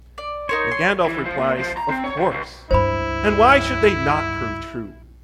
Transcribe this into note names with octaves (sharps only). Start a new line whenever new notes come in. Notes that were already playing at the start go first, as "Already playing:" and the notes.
D5
D#4 A#4 C5 C#5
C6
E3
F3
A#2
F3
A#5
C4
C#5
C3
C#2
C#2 G2 E4 C5 B5